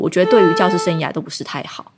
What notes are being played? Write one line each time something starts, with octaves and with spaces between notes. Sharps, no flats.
A4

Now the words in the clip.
我觉得对于教师生涯都不是太好。